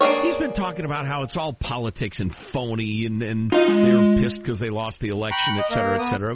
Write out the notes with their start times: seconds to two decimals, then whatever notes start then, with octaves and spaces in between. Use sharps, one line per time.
0.01 A#3 D4 G#4 C#5
3.52 D#4 F4 D#5 F5
3.68 G#3
5.31 G5 A#5 B5 C#6 F#6
5.58 D#5
5.71 A#3 A#4
5.99 B3 D#6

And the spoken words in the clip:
he's been talking about how it's all politics and phony, and and they're pissed because they lost the election, et cetera, et cetera.